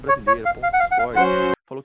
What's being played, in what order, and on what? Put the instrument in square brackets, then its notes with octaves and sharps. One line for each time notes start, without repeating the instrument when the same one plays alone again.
[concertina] C#5
C#5
F5
F5
F#5
F5
F#5
F5
[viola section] F#3 C#4 F#4 C5 [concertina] F#5